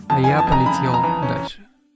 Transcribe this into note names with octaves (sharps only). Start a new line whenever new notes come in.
F2 A5
G#5
E3
A5
F2 A#5
C#3 B5
F2
A#5
E3
C#4